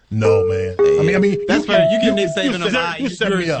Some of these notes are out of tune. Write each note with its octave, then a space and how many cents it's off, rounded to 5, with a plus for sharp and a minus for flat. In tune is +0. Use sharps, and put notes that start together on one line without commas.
A4 +30
G#4 -35
E5 -10